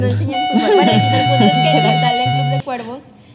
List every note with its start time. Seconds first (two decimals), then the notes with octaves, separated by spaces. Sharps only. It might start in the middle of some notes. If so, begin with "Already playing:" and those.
Already playing: G#2
0.33 F#5
0.73 F#5
0.92 B2
1.00 A2
1.25 B2
1.52 D#3
2.25 B2
2.32 C#3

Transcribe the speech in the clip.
no enseñan fútbol. Bueno, X, el punto es que sale en Club de Cuervos.